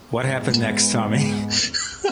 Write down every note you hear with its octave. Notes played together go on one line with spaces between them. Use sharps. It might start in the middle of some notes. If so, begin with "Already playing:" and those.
G#2 G#3 B3